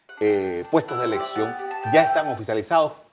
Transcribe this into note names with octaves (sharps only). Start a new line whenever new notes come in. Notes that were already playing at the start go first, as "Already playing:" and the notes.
F#5
D4
G5
D4
D4
E4 F#5
C5
G4
D5
B3 A5
G4
A5
G4 G5
A3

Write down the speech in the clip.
eh, puestos de elección ya están oficializados.